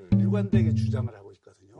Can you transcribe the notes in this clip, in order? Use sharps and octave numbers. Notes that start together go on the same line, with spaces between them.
A2 G3
G2 A#2 A3